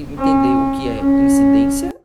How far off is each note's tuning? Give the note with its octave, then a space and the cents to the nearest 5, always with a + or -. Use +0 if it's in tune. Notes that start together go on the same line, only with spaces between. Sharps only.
C#4 -35
C#4 +0